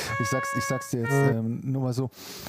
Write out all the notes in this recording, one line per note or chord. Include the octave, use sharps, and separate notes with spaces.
C#5
C#3 A#4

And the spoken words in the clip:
ich sag's, ich sag's dir jetzt ähm, nur mal so.